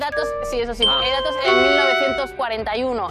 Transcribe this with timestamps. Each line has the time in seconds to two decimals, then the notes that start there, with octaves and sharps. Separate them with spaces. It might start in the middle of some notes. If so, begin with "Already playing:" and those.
0.12 A#4 D5 G#6
0.82 C5 G7
1.44 F#4 G4 E5 F#5 C#6